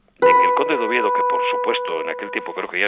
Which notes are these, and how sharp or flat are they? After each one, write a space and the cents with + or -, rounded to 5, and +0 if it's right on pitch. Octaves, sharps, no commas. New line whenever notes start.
B4 +0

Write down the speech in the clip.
de que el conde de Oviedo, que por supuesto en aquel tiempo creo que ya